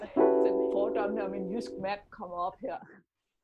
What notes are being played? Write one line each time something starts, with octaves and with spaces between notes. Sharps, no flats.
C#4 E4 F#4 G4 A4 B4